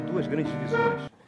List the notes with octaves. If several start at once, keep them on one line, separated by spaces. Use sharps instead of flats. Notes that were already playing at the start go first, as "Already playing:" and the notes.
Already playing: D3 G3 A#3 D#4
G3
D3
C3 A#4